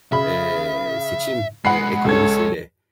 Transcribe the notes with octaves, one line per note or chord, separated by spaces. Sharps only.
C#3 E5 B5
B1 G#3 F#5 B5 C7
C#2 A4 C#5 G#6